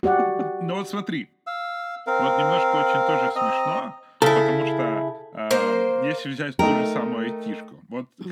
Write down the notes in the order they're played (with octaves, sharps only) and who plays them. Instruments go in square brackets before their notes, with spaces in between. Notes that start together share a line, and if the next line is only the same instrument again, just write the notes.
[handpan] F#4 G4 D5 F#5
[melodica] F5 E6
C4 A#4 F5
C4 D#5 A#5 D#6
[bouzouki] C#3 E4 [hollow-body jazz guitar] A4
[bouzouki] A#3 C5
[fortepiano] A3 D#4 G5 [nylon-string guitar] A#4